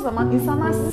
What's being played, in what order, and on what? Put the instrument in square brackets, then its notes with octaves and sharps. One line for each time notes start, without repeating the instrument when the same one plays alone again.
[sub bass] E2
[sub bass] F#2 [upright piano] B2
[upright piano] B2
[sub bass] G2
[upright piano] A3